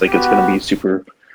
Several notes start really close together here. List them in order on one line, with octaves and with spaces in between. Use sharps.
G4 B3 F#4